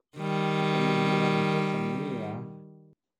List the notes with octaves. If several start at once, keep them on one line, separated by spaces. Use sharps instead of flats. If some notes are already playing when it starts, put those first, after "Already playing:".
D#3 G3